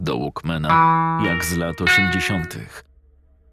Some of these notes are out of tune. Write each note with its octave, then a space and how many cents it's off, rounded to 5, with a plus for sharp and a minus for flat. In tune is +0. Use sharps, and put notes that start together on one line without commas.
E3 -15
A#4 -5
F#4 -30